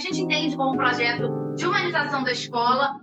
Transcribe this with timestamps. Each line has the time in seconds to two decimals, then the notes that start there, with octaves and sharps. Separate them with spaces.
0.11 E3 C4 D4 D#4 F#4
0.73 A#2 D4 F#4 G#4 F#5
1.18 D3 G#3 B3 G4 A4 C5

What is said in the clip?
gente entende como um projeto de humanização da escola.